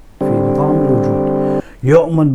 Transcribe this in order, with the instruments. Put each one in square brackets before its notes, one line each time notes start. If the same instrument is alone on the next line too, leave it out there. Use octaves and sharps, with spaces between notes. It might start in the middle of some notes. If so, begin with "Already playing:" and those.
[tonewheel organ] D3 G3 C4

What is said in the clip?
في نظام الوجود. يؤمن